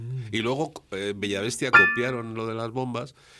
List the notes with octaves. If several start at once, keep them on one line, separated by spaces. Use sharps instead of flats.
D6 F6 A6 D#7